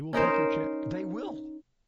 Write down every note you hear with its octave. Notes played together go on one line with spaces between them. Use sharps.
C#4 D#4 A#4 C5